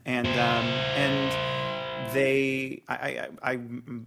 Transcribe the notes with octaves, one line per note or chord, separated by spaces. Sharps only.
E4 C5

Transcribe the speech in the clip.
and, um, and they, I, I, I,